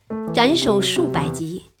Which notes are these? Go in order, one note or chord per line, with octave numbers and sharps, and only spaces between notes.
A3
E3
C3
C3
F#3
C3
E2